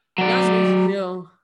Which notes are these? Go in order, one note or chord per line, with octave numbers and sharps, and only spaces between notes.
F#3 D5